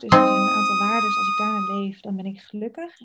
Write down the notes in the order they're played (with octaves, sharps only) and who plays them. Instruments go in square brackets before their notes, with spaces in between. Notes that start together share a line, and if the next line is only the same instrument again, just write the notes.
[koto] G#3 C4 D#4 [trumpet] D#6